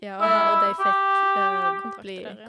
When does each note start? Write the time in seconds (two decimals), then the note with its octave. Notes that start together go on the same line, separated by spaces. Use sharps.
0.21 E4
0.80 G4